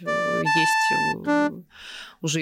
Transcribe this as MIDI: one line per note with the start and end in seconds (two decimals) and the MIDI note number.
0.07 0.41 74
0.46 1.12 81
1.27 1.47 62